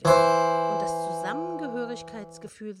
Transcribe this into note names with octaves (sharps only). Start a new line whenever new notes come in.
E3 C5